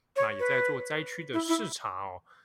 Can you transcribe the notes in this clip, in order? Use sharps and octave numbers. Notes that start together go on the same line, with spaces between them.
C#5
B4
E4
E4